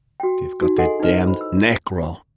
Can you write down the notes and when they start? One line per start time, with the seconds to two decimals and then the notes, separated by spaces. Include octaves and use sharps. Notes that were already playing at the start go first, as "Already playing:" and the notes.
0.20 F#4 G5
0.61 D#4 F#4
0.78 G#4 A4 D#5 F#5 G#5 C6
1.00 D#4 E4 B4 D#5
1.27 C5 B5
1.41 E6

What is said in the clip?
They've got their damned necro,